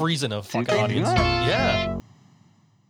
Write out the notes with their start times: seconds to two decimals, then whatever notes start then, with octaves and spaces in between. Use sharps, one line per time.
0.69 A#2 G#4 D#5
1.16 G#1 E2 F4 A4 C#6
1.55 F#1 F4 E5